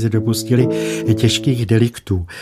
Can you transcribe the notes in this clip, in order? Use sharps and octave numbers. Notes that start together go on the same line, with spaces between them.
A2
E3 A3 D#4
A2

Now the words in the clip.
se dopustili těžkých deliktů.